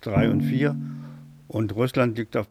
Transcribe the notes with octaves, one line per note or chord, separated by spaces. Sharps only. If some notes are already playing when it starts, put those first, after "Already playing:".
D3 A#3 C#4